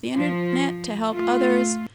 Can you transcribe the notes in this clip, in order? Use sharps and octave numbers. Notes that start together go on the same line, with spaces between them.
F3
A3 F4